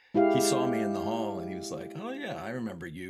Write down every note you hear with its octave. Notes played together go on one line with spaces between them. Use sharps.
G#3 E4 G4 F5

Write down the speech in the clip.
he saw me in the hall and he was like, "Oh yeah, I remember you.